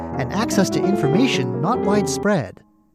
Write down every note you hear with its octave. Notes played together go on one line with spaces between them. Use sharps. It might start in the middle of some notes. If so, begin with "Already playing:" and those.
Already playing: E2
B2
G3
D#4
G#2 E4
E3 F#4
F4
A3
G4
C#3 F#4
F#3
A#3
F2 G4
G#4
C#3 G4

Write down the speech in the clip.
and access to information not widespread.